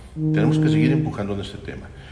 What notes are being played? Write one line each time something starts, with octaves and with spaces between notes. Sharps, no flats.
D#3